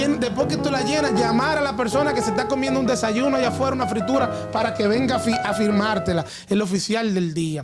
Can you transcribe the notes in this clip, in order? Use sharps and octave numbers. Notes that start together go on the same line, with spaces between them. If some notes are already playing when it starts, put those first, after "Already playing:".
Already playing: C#2 B2 F#3 A3 B3
E2 C#3 E3 B3
C#4
G#4
A4
F#4
D#2 D#3 F#3 G#4
C#2 B2 F#3 G#4
A4
G#4
A4
G#4
E2 B2 F#3 E5
D#5
D#5
D#5
E5
E5
F#2 D#3 F#3 F#5
F#5
E5
E5
G#2 E3 D#5
E5
F#2 C#3 E3
E5
F#5
E5
G#2 F#3 D#5
E5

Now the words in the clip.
después que tú la llenas, llamar a la persona que se está comiendo un desayuno allá afuera, una fritura, para que venga a, fi- a firmártela, el oficial del día.